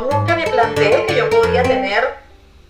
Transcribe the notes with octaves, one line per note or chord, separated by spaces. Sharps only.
G#2
E4
A4
D3
D3
F4
D3
A#4
F2
C4